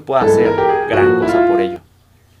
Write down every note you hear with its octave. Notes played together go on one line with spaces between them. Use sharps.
G#2 E3 G#3 B3 A4
A#4
G4
G#4
A2 F3 A#3 F#4
E4
F4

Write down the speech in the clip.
pueda hacer gran cosa por ello.